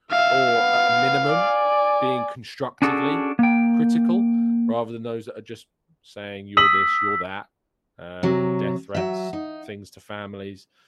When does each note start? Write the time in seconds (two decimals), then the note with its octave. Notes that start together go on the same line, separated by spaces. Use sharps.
0.11 E5 F5
0.57 B3
1.26 D5 G#5
2.82 C#4 D4 F#4 G#4 A4
3.39 A#3 G5
6.57 D#6 E6 B6 F#7
8.23 C3 F#3
8.95 F#3 E5
9.33 D#4